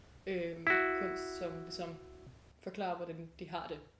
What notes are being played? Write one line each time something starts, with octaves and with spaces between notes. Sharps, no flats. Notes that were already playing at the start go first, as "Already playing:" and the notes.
E4 F#4